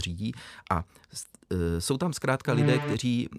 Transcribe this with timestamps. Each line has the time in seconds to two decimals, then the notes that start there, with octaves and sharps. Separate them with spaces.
2.44 D3